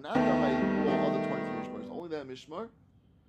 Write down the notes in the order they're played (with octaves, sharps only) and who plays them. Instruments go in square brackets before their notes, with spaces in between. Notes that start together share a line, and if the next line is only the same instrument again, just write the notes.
[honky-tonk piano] D#2 D#3 A3 [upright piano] B3
[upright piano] G3
[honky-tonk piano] D#3 A3 [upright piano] F#3